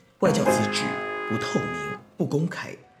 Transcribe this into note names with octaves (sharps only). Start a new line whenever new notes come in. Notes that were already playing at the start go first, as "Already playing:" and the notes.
C#2
G#1 G#4 C5 G#5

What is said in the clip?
外教资质不透明、不公开，